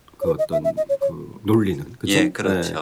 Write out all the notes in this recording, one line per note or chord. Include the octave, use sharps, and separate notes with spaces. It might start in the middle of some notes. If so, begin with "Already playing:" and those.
C#5
B4
D#5
E5
E5
D#5
C#5
C#5
D#4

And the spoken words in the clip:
그 어떤 그 논리는 그렇죠? 예, 그렇죠.